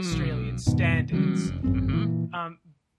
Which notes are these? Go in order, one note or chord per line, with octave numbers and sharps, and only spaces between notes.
B1
F2 G#2 B2 D#3
E3 F#3 G3 C#4
F1
G#1 F#2 C4 C#4
A#2 E3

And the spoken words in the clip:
Australian standards. Mm-hmm. Um,